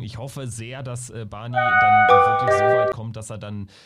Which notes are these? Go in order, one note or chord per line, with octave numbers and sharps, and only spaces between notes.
D#5 F#5
B4 G5 D6
G4 D#5